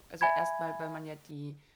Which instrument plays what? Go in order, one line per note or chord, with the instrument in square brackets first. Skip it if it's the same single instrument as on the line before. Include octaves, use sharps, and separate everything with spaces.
[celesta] E5 G#5 B5 G#6